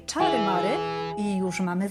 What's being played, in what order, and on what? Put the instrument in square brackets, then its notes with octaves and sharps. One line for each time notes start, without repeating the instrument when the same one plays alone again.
[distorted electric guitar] E3 [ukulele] E4 [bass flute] G#4 [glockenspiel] G#5 F#7